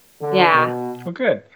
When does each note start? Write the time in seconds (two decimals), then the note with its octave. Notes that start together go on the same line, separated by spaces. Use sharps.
0.21 D3
0.53 B2